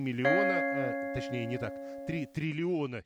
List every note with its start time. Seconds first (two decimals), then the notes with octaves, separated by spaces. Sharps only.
0.24 C#4 C#5 F5 C7